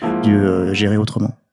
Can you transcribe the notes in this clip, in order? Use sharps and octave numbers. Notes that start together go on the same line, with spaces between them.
G#2 F3 A#3 E4